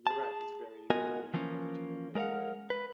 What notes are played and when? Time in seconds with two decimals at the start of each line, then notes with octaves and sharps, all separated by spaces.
0.07 G#4 A5
0.90 B3 F4 F#4 A#4 D#5 G#5
1.34 E3 F3 A#3 C#4
2.15 G#3 A#4 D5 F5 F#5
2.70 B4